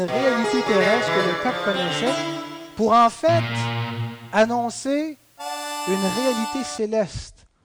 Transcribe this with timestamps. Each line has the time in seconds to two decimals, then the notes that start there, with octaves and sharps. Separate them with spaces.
0.08 B2
0.22 A#3
0.44 G#4
0.66 F#3
0.81 G#3
0.94 B2
1.07 E3
1.19 D5
1.49 F3
1.74 C4
1.87 D3
2.06 E4
3.29 A#2
5.40 D4 F#5 A5